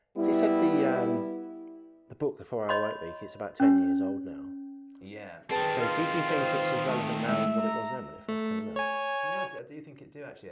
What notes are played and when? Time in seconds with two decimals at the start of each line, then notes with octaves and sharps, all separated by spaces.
0.18 G3 B3 E4
2.69 C#5 D#5 B5 C6
3.60 C#4 C#5
5.51 D#3 C4 G#4 B4 G5 A5
5.80 F4
6.28 C5
6.87 A3
7.28 G#3 A3 E4 E5
7.60 A#5
8.28 A3
8.76 C#5 G#5